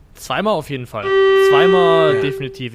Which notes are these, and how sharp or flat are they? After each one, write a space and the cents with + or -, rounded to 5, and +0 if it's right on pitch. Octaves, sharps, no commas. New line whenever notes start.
G4 -20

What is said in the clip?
Zweimal auf jeden Fall. Zweimal Ja. definitiv.